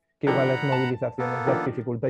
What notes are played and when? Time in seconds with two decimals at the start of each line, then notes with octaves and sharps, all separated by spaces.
0.27 D3 D#3 F3 F#5 A#5 B5
0.72 A5
1.19 A#3 B3 A4
1.47 D#3 F3 D4